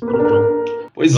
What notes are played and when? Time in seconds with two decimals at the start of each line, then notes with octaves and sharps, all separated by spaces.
0.02 A#3
0.08 B4
0.13 A#4
0.19 D4
0.25 A#4